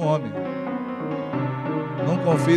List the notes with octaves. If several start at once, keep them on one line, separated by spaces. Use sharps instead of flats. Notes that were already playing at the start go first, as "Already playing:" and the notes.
D#3 C#4
C#4
F#3 C#4
C4
B3 C#4
C4
D#3
C#4
C3 D4
D#3 D4
F#3 C#4
C#4
C3 D4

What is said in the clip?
homem. Não confie